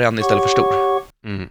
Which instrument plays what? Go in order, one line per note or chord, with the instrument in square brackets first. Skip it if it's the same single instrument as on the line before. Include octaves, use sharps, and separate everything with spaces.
[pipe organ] G4 C#5 F#5 C#6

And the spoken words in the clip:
är han istället för stor. Mm.